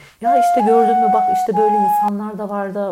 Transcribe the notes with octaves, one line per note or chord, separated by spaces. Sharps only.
F5
G#5
F#5
G#5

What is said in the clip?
ya işte gördün mü bak işte böyle insanlar da vardı.